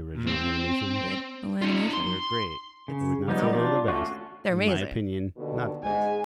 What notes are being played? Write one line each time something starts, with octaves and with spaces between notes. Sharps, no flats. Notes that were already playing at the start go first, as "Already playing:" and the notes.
C4
D#4 F4
C6
C#3
G3 B3 D#4
D4 F4 D5
A3 C#4 F4 F#4
D#2 B2 D3
G#2 G#3 G#5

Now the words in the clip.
original animation, Original animation. they're great. it's I would not phenomenal. say they're the best. They're in amazing. my opinion, not the best.